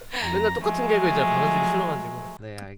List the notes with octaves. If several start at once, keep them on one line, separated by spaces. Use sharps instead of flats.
F2 A#5 A#6
F3 F#3 G#3 A3